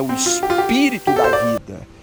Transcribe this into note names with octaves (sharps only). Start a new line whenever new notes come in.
C4
F4
G4
F4
G4
G4
A4
C5
D5